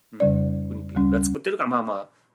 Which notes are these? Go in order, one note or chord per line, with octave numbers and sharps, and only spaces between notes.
F2 C#3 G3 C#4 D5
D2 C#3 G3 C#4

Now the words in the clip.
うん、クニピーが作ってるからまあまあ